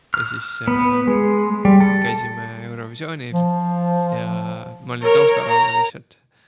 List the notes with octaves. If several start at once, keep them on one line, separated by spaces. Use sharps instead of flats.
F6
B3
G#3
G3
A4
F3
A#4 C#5
A#5